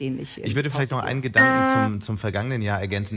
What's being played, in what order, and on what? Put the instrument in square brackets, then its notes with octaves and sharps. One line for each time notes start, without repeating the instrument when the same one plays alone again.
[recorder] C4 [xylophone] A#6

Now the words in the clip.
denen ich. Ich würde vielleicht noch einen Gedanken zum, zum vergangenen Jahr ergänzen.